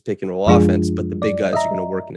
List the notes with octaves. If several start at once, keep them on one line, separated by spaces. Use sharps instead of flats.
F#2 F3 G#3 D4 F4 G#4
D5
D#5 E5 A#5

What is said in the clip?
pick and roll offense, but the big guys are going to work in